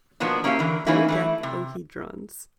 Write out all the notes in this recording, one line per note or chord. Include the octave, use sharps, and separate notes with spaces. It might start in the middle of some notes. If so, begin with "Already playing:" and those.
B2 F3 F#3 A#3 B3 D4
A#3 C#4 E4 F4 G4 F5
D3 E3 A#4
E3 A#3 C#4 D#4 E4
E3 A3 E4
C3